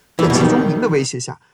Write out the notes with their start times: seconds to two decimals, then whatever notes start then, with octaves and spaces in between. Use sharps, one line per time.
0.19 E3
0.24 E2
0.30 B2
0.35 G3
0.41 D#3